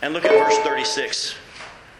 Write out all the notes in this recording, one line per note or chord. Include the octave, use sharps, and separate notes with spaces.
D#5
A4
A5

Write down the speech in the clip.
and look at verse 36.